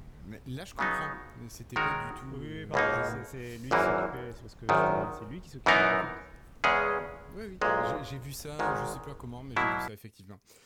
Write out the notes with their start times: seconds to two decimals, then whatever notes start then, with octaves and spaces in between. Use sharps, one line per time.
0.79 C#3 F#3 B3 D#4
1.76 D#3 G#3 C#4 F#4 A#4
2.74 C#2 B2 A#3 D#4
3.71 G#1 F#2 E3 A#3
4.69 G#1 F#2 D#3
5.66 F#2 E3 B3 D#4 A#4
6.64 E2 C#3 G#3 C#4 G#4
7.61 B1 A#2 G#3
8.59 G#1 G#2 D#3 G#3
9.56 B2 F#3 A#3 E4